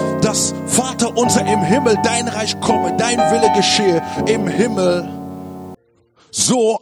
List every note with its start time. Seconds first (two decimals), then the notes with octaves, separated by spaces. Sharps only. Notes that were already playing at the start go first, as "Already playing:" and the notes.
Already playing: F#2 D#3 F#3 A3 C5 D#5
1.23 G2 D#3 G3 F#5 A5
1.47 F#5 A5
1.71 F#5 A5
1.96 F#5 A5
2.69 F#2 F#3 A3 F#5 A5
3.18 D#5 G5
3.43 F#5 A5
4.16 F#2 D3 F#3 A3